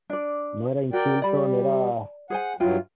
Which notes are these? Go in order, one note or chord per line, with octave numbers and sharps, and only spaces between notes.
D4 D5
F#4 A#4 D5 G5
G3 D5 B5
G#4 C5 F#5 G#5
G2 F#3 E4 F4 G5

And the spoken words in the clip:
no era insulto, no era...